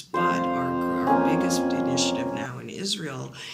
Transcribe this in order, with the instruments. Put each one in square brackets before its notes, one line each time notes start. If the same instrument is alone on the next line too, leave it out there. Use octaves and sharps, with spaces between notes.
[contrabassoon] F2 [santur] C5 F5
[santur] A#3 C#4